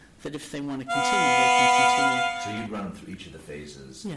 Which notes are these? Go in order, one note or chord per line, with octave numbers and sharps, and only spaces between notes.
B3 F5